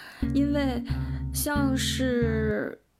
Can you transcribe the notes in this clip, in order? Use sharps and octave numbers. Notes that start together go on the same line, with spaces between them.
C#2 C3 A#3 C#4
C#2 C3
D#2 C#3 A3 C4
D#2 C#3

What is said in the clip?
因为像是